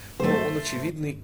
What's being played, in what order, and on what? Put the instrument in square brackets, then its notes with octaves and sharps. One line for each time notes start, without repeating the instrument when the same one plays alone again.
[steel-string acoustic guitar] A3 C5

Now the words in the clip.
но он очевидный